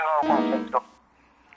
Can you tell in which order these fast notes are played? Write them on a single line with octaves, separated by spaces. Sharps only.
D#4 E4 A#3 G#3 B3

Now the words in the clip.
nuevo concepto.